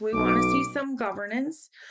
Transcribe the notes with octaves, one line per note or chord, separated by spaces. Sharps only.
B1 D6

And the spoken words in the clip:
We want to see some governance.